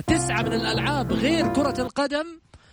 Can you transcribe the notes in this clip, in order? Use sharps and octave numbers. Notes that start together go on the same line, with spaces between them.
C2 F4
C3 E3 A3
C2
C3 E3 A3
E4
G2 F4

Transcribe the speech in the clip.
تسعة من الألعاب غير كرة القدم